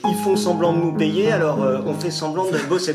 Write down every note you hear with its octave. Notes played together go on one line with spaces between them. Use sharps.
G#2 G#5
G#2
D#3
G#2
D#3
G#2
D#3